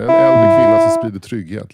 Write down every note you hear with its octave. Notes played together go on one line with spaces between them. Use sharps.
E4